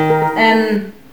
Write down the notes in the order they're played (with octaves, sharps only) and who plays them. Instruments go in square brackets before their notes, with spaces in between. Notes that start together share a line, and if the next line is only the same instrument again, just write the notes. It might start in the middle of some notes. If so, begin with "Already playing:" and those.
Already playing: [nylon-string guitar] D#3
[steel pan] A#4
A#4